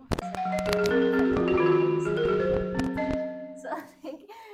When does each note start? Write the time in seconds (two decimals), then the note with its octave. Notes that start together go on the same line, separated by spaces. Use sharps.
0.22 F#3 F5
0.37 F#5
0.45 F#3
0.52 D#5
0.67 F#3 G#4
0.79 G#4
0.91 C4 A#4
1.02 A#4
1.13 C4 G#4
1.25 F#4
1.36 F3 F4
1.48 F#4
1.57 D#3 F4
1.66 F#4
1.83 D#3
2.05 F#3 G#4
2.17 A#4
2.24 F#4
2.28 F#3 G#4
2.40 C5
2.51 F#3
2.75 C4
2.97 C#4 D#5